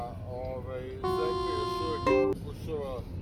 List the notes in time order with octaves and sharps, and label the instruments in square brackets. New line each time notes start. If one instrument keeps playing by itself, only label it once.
[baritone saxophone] F4 [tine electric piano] F#4
[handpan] D4 G4 [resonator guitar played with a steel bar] C5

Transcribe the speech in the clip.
ovaj, Zeka još uvek pokušava